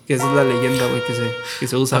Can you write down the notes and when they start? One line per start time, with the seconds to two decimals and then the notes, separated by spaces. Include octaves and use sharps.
0.20 A#4 B4 F5 A#5 C#6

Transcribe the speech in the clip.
Que esa es la leyenda, güey, que se, que se usa.